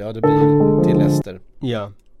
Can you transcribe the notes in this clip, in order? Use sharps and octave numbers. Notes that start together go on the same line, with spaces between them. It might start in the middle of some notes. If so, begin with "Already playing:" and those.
D3 A4
D3
G#3
F3
D3